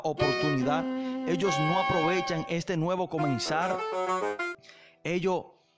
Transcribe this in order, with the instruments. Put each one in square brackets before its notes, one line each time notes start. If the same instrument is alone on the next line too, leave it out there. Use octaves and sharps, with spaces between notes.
[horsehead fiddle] F#4 D#5
C4
C#5 G5
[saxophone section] F4
E2
F#3
A4
F#3
F#3
G#2
F4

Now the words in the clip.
oportunidad, ellos no aprovechan este nuevo comenzar. Ellos